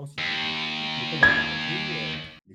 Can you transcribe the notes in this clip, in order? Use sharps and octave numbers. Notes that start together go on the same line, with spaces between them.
D#2
G#6